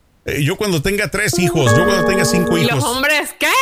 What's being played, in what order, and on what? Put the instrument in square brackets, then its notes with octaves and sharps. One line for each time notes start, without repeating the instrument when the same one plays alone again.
[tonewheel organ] F4
[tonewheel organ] A#3 G#4 [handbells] D5 C#6 G#6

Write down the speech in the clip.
eh, yo cuando tenga tres hijos, yo cuando tenga cinco hijos. ¿Y los hombres qué?